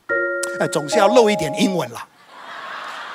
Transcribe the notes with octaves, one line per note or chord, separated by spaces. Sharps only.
F4 A#4 C#5 F6 A#6
D#4 C#5 D#5 G#5
D#5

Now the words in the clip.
哎，总是要漏一点英文了。”